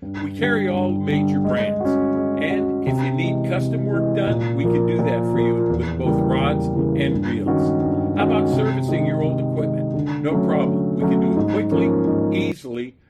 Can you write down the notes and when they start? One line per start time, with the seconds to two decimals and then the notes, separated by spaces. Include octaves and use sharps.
0.02 G2
0.39 D3 G3
0.74 G2
1.08 D3 G3
1.44 G#3
1.80 C#4 F#4
2.15 G#3
2.50 C#4 F#4
2.87 C3
3.21 E3 G#3
3.56 C3
3.92 E3 G#3
4.27 A#2
4.64 F3 A#3
4.99 A#2
5.34 F3 A#3
5.70 E2
6.05 C#3 E3 G3 A#3
6.41 E2
6.75 C#3 E3 G3 A#3
7.11 G2
7.46 D#3 G#3 C#4 F#4
7.82 G2
8.18 D#3 G#3 C#4 F#4
8.52 C3
8.88 D#3 G#3
9.23 C3
9.59 D#3 G#3
9.94 D3
10.30 F#3 A3 C#4
10.65 D3
11.01 F#3 A3 C#4
11.36 G#2
11.71 F3 A#3 C#4
12.06 G#2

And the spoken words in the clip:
We carry all major brands. And if you need custom work done, we can do that for you with both rods and reels. How about servicing your old equipment? No problem. We can do it quickly, easily,